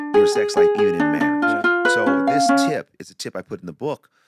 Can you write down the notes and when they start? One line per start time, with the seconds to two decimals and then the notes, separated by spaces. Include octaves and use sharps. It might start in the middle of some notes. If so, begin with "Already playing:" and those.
Already playing: D4
0.14 G#4
0.35 G#4
0.57 G#4
0.78 G#4
1.00 D4
1.21 D4
1.42 F4
1.64 F4
1.85 B4
2.06 C#4
2.27 F5
2.49 C#4